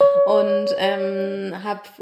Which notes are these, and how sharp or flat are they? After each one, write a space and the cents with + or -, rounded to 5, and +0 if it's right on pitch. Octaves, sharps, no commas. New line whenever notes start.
C#5 +25